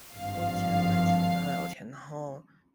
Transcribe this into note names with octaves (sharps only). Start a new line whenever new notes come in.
G#1 G2 F3 F5